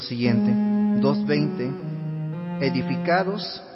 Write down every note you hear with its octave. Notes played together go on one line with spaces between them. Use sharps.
G#3
F#3
D#3
F3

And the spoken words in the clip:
siguiente, 2.20, edificados